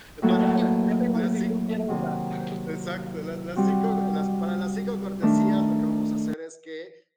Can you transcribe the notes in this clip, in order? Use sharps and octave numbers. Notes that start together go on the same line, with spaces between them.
A2 F#3 A#3 F#4 A4
C3 D#3 F#3
G3 C4 F#4
D#3 A3 D4